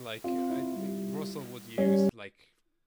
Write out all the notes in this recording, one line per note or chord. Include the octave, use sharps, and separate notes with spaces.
C4 F4
E4
G3
G3 C#4